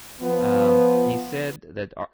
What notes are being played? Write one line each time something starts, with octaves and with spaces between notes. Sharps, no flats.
F3 B3